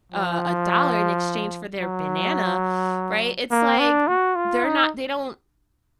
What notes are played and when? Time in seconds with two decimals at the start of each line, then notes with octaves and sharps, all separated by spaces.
0.12 F3
1.81 F#3
3.51 A#3
3.79 D4
4.08 F#4
4.36 F4
4.64 D#4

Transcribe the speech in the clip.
uh, a dollar in exchange for their banana right it's like they're not they don't